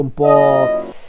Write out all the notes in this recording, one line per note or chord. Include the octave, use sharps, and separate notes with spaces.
A#2 F#3 C#4 E4 D#5